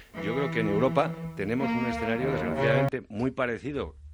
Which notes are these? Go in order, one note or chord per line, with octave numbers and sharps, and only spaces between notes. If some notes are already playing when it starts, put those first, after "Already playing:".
E3
A#3
D#2
C#3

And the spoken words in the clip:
Yo creo que en Europa tenemos un escenario, desgraciadamente, muy parecido